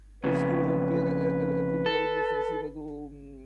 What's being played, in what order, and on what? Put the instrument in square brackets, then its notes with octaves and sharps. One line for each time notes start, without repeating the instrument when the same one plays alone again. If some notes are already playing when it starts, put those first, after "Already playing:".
[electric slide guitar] F2 C#3 [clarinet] B4
[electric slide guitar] A4